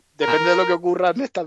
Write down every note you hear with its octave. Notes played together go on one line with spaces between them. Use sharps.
A#4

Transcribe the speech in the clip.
depende de lo que ocurra en estas